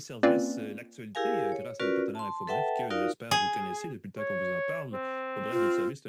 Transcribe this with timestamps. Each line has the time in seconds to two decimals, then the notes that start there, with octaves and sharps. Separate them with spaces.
0.23 A#3 C4 C#4 F4 B4 D5
1.15 E4 G4 G#4 A#4 F5 G#5
1.52 C#5
1.80 C#4 F4 F#4 A#4 B4 D5
2.15 A5 C6
2.47 A4 B4 E5 F#5 G5 A5
2.90 D#4 F4 F#4 A#4 D5 F5
3.31 G#4
4.18 C#5
4.93 C4
5.52 F4